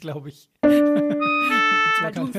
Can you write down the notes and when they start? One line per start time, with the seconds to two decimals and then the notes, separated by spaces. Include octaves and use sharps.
0.63 D4
1.21 D#6
1.50 A4